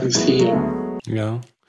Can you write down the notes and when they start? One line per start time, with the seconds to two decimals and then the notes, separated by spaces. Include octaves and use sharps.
0.15 A1 A2 F#3 G#3 B3
0.28 G#3
0.39 F#3 A3
0.52 D2 D3 G#3 A3 B3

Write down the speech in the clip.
empfehlen. Ja.